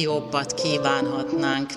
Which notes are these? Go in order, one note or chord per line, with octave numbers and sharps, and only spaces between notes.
B2 A3 D5
B4
C5
D5
B4
D4
D4
E4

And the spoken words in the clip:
jobbat kívánhatnánk,